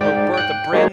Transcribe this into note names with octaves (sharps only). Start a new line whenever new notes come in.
G#2 D5 G5
G5 F#6
F#3 G#3 A#3 D#4 G#4 C#5